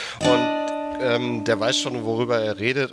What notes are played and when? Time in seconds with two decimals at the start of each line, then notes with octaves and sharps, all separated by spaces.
0.21 D4 D5 D#5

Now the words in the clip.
Und ähm, der weiß schon, worüber er redet.